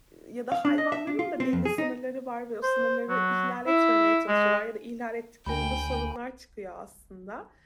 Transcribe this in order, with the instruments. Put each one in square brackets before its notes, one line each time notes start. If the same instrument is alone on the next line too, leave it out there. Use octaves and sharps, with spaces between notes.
[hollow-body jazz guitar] F5
D4
D#5
E5
D4
F4
C4
F2
G#4
D#4
[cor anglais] C5
F#3
E4
G#3
[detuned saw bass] D2 [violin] G5 [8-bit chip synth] G#5 B5